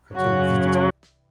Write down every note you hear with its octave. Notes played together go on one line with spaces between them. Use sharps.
F#2 C#3 F#3 F#4